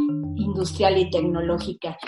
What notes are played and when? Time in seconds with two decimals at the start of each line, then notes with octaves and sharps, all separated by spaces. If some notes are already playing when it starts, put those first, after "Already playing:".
Already playing: D4
0.09 D#3
0.24 F2
0.39 D#3
0.55 D#3
0.71 F2
0.86 D#3
1.02 F#3
1.17 D3 D#4
1.33 D2
1.48 G#3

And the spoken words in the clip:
industrial y tecnológica.